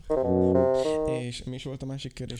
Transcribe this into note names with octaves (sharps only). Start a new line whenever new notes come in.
D#3
C3
F#2 B2
C3
D#3